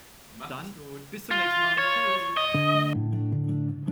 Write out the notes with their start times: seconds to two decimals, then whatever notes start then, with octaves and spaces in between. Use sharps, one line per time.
1.31 F4
1.78 C#5
2.37 D#5